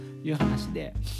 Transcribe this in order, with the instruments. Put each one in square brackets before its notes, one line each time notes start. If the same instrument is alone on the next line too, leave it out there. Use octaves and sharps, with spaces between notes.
[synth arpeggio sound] C#2 B2 G#3 B3 E4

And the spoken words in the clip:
いう話で